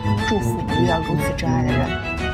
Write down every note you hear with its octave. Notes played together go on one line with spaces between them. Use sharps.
G#2
A#2
B2
D3
B2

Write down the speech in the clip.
祝福你遇到如此真爱的人。